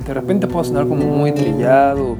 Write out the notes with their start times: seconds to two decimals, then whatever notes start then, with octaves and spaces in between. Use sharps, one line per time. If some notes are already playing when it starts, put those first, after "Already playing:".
0.15 B2
0.56 B2
0.95 D3
1.35 C#3